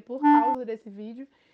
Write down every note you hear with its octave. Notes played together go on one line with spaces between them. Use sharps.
D4